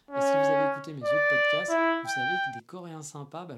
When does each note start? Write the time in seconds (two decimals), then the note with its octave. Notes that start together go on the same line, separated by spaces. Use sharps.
0.11 C#4
1.04 D5
1.69 E4
2.07 G5